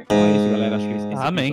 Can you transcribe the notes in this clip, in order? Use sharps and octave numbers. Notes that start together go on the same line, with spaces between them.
G#2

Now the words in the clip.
Então é isso, galera. Acho que esse, Amém.